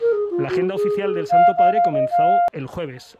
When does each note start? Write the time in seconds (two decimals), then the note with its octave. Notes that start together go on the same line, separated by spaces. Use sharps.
0.01 A#4
0.12 G#4
0.30 F4
0.49 F#4
0.75 G#4
1.02 G#4
1.29 F5
1.56 F5
1.74 F5
1.92 D#5
2.10 F5